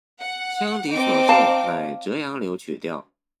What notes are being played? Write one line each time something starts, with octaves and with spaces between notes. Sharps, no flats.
F#5
C4 D#4 D6
D5 F5 A5